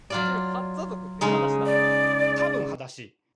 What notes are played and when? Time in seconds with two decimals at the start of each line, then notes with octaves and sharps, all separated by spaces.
0.10 F#3 F4 D5
1.21 C#3 G#3 D#4
1.66 D5